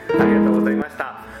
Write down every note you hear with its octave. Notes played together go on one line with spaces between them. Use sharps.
G#3 B3 E4 A#4